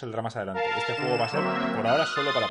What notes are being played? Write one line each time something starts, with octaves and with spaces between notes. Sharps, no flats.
A#4 F5 A5
D3 E7
F#3 A#3 C4 E5
D#6 F6 F#6
C6 D#6 A6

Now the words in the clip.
saldrá más adelante. Este juego va a ser por ahora solo para